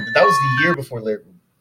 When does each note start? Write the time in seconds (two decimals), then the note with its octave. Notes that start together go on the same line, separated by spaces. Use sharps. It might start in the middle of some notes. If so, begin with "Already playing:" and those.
Already playing: A6
0.23 C#6
0.58 G6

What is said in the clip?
That was the year before Lyric was